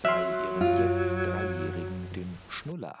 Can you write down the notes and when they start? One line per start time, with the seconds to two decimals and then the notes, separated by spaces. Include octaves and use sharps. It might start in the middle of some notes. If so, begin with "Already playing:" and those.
0.05 F#3 E5 C6 F6 F#6
0.61 F#2 F4